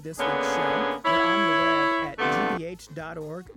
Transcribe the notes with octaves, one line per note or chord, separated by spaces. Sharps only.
D3 A#3 B3 C#4 D4 G#4
E4 C#5
C3 F3 A3 B3 D4